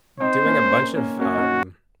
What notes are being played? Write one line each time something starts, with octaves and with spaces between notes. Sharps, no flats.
C4 D#4 C5
A#3 C#4
A#3 C#4
A#3 C#4 F#4
D#4
A#3 C#4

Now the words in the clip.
doing a bunch of um,